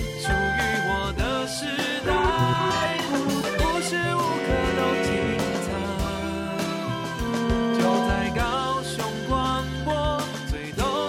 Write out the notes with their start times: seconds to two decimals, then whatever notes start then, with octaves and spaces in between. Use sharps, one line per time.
0.25 G5
2.06 F#4
2.40 B2
2.60 F#4
2.74 D#5
2.94 B5
3.08 C#4
3.46 D5
3.75 F5
4.23 G#3 C#4 F#4 A#4 E5
6.45 E4
7.19 A#3
7.83 C#5 F#5 B5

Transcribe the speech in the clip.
属于我的时代。都精彩，就在高雄广播最懂